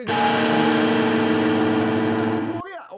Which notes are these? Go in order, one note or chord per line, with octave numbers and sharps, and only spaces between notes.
A2 A3 A#3 D#4 G#5